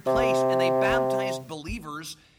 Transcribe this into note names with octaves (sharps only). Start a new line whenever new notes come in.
C3